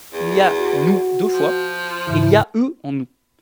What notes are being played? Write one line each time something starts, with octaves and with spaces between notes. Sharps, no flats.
E2
F#4
F3
G#2 C#3 E3 E4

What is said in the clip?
il y a nous deux fois, et il y a eux en nous.